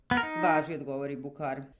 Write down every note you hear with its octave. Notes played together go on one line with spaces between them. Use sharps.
B3
A#4
D#4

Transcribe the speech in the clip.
Važi, odgovori Bukar.